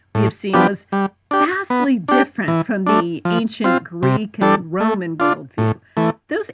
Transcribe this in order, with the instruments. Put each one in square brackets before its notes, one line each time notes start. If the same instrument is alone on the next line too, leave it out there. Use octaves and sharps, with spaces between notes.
[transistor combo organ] A2
F3 B3 D4 G4
G3
D4 G4
B3
D4 G4
E3
A3 D4
F3
C4 F4
C3
G3 D4 A4
A3
D4 F4
A2
E3 A3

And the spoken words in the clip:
we have seen was vastly different from the ancient Greek and Roman worldview those